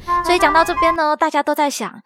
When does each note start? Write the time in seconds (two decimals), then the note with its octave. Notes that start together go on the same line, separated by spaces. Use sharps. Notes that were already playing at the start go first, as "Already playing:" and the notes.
0.07 F4
0.25 E4
0.39 G4
0.59 G#5
0.76 C6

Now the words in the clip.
所以讲到这边呢，大家都在想